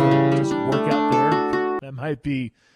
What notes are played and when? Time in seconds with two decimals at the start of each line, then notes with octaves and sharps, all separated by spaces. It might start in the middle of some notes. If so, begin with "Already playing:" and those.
Already playing: C#3 E3
0.11 G3
0.32 G3
0.51 D4
0.72 A3
0.91 D4
1.12 A4
1.32 F#4
1.53 F#4